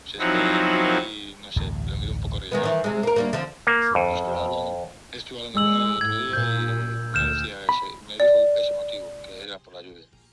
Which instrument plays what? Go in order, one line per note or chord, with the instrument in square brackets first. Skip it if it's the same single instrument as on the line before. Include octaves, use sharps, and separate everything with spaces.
[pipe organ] F3 F#3 C4 D#4 E4 F#4
[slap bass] A1 D2 G2 C3
[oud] D#3 G#3 B3
D#3 E3
C3 G#3
A#3 A#4
D2 G3 A#3
D3 F3 C4
[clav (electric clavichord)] A#3
F2
[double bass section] G#3 [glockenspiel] E6 F#7
[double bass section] A2 [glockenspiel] G#6
[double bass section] A#2 [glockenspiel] G6
[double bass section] D2 [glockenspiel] F6 G6 E7
[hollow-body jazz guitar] B5
[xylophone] D5